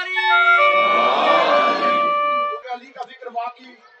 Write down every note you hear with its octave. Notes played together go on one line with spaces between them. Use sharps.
A5
F5
F5
D5
D5
D5
C5
D5
D5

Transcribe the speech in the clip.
کیونکہ علی کا ذکر واقعی